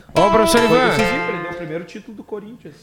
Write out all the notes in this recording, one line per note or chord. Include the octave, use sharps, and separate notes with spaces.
E4
A4
F3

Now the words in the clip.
Ó, professor Foi Ivan. decisivo, ele deu o primeiro título do Corinthians.